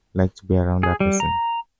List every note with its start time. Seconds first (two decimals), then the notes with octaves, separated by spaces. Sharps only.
0.83 G#4
1.00 G3
1.20 A#5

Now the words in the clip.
like to be around that person?